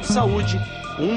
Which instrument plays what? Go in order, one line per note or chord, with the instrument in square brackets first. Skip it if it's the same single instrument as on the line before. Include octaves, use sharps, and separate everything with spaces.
[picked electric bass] G#3
A#2
E2
G#2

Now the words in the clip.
de Saúde, um